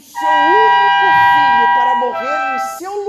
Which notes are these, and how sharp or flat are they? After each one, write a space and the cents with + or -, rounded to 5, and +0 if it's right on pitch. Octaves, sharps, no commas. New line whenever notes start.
G5 +30 B5 -40
E5 +0 G5 +0